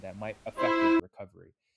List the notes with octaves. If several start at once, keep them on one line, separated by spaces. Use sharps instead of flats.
E4 C5